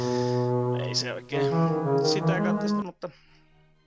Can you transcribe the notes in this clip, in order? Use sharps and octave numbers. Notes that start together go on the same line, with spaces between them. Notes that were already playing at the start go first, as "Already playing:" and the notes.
Already playing: B2
C#3
E3
D#3
C#3
D#3
E3
G#3
G#3